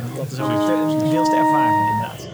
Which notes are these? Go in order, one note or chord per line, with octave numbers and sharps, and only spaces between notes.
G#3 D#4
A#5